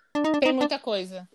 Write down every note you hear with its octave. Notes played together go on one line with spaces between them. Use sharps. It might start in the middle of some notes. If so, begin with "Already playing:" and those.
D4
D#4
D4
D#4
D4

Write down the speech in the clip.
Tem muita coisa.